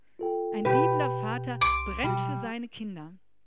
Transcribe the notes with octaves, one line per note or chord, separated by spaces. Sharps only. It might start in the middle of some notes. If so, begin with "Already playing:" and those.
F4 A4 G5
B2 G4 B4
C2 C6 D6
B2 F#3 G3